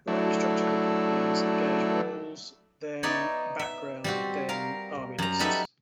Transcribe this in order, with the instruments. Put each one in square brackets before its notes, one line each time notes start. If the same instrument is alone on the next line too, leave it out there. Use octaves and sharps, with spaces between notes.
[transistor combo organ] F#3 A3 D4 E4
[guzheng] B3 D#4 C#5 D5 E5
E5
G3 C4 F#4
A#4 F5
F#2 A#5
G3 D#4 A4 B4 E5 F#5